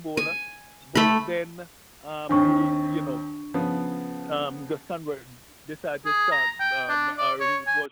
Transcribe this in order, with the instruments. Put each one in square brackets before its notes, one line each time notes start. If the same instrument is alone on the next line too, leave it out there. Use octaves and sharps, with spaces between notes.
[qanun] G#5
A3 B5
[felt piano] D#2 D#3 C4 [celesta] D4 C#6
[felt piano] C#3 F3 B3
[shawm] G#4
A#5
G5
D4
D5
C#5
G#5